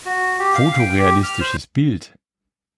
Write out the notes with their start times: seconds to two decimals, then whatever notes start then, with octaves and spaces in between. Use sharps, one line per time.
0.06 F#4
0.39 G4
0.55 F5
0.79 G5
0.98 G4
1.23 F6
1.41 C5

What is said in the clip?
fotorealistisches Bild